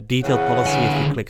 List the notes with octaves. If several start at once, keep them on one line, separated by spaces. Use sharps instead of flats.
E2 C#3 F#5
D3 G#5